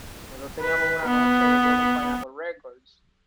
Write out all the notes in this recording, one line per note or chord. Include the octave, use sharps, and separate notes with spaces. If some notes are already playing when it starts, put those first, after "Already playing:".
B4
B3